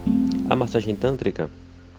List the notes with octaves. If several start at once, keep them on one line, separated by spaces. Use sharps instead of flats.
C2 G3 A3 C4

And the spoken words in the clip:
A massagem tântrica,